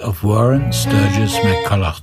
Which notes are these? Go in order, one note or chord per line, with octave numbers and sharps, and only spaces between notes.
A#1 F#3
C#4
A#4 F5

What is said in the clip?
auf Warren Sturgis McCulloch